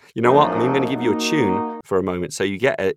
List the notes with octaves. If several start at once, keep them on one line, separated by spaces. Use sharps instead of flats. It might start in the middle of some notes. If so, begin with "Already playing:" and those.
A#1 F#2 F3 A3 A#3 D#4
A#3 D#4 F#4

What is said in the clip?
You know what? I'm even going to give you a tune for a moment, so you get a,